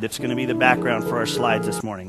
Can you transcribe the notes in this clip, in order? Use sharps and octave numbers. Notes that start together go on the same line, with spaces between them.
D3 D4 E4
D4 E4
F3 A3
G#4 A#4
D3 A4 B4
G#4 A#4
F3 A3
G#4 A#4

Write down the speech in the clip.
That's going to be the background for our slides this morning.